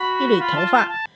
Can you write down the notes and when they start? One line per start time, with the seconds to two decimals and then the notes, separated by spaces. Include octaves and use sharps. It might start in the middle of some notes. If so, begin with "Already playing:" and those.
Already playing: F#4 B5
0.39 F4 B5
0.55 A5
0.73 A5
0.88 A5